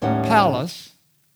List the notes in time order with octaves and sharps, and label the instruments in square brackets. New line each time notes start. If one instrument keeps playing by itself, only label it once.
[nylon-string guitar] D#2 A2 G3 C#4 D#4 F#5